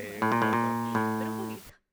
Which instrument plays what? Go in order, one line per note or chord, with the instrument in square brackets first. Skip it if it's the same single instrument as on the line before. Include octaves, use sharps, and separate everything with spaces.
[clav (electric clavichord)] A2
A#2
A2
A#2
A2